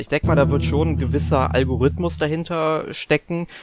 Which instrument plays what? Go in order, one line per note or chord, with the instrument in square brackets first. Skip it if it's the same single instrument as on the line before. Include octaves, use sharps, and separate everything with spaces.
[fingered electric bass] E2 A#2 D#3 E3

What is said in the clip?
Ich denke mal, da wird schon ein gewisser Algorithmus dahinter stecken,